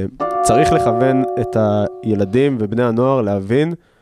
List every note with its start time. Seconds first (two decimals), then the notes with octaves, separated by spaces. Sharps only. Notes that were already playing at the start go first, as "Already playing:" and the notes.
0.20 F#4 D5 F5 F#5